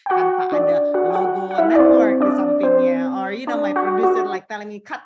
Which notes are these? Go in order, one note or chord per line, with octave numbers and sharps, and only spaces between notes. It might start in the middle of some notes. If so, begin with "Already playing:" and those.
G5
F#4 F#5
D4 D5
F#4 F#5
G5
F#4 F#5
F#5
E4 E5
D5
C4 C5
D4 D5
C4 C5
D4 D5
F#4 F#5
F#4 F#5